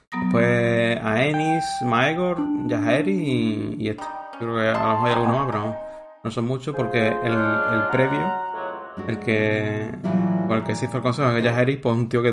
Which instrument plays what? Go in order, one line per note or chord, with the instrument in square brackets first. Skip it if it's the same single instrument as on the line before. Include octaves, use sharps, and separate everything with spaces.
[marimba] F#3 B3 A#5 D#6 A#6
[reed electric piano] G5
[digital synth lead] D4
[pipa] G3 D#4
C#4
A3 G#4 A5 C6
A3 C4 D#4 G#5
D#4
[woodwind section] F4 G#4 C5
G#3 C#4 D4 F4
F#3 F#5 A#5
C#2 A2 C3 F#3
[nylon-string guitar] G#3 D4 F#4
B2
A2 E3 F#3 G3 E4 F4
A#2
C#4 G4 A#4 C5 D#5